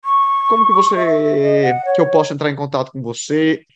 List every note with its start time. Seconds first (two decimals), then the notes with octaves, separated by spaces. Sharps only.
0.05 C#6
0.97 E5
1.43 D#5
1.63 F#5
1.86 C#5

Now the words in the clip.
como que você que eu posso entrar em contato com você?